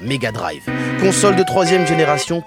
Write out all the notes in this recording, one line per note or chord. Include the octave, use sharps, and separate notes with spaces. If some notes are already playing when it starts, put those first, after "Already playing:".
C3 B3 D#4
F#5
G4 C5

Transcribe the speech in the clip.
Mega Drive, console de troisième génération